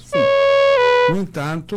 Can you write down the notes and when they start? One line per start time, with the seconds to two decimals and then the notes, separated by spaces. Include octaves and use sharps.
0.14 C#5
0.77 B4